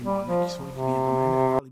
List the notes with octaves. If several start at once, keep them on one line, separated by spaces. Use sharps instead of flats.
G3
F3
C3